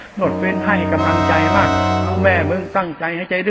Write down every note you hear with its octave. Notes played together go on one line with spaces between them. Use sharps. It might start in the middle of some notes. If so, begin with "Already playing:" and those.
F#2 D#4
C5 E5 F#5
G3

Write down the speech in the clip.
นวดเฟ้นให้กำลังใจมากเอาแม่มึงตั้งใจให้ใจ